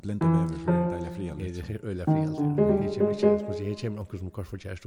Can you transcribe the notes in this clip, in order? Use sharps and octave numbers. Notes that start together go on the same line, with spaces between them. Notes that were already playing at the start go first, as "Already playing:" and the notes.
E3
F3
D#3
D3
G#3
G3
G#3
G#3